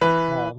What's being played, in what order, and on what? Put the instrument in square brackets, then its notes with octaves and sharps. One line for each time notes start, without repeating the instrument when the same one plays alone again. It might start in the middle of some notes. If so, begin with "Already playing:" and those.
[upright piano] E3 B4